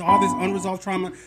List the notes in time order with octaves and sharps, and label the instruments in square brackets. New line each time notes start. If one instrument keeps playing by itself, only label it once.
[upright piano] B5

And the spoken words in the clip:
All this unresolved trauma.